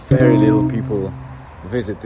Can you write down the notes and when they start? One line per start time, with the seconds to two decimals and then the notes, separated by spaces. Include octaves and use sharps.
0.11 C#3
0.20 C3 D#4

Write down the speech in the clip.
very little people visit